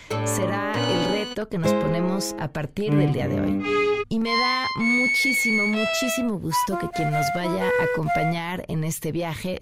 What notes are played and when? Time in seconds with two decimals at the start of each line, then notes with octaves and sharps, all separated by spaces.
0.10 A2 D4 G4 A4 D5
0.74 A#2 B3 C#4 D4 F#6
1.63 G#3 E4 C5
2.87 D3
3.18 G2
3.63 G#4
4.27 C6
4.82 C#7
5.76 E5
6.52 B5
6.71 F4
6.92 F5
7.11 F5
7.43 E4
7.59 B4
8.07 F5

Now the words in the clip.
Será el reto que nos ponemos a partir del día de hoy. Y me da muchísimo, muchísimo gusto que quien nos vaya a acompañar en este viaje